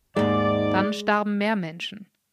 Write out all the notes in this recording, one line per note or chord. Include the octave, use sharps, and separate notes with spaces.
D#2 G#2 G#3 D5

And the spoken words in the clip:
Dann starben mehr Menschen.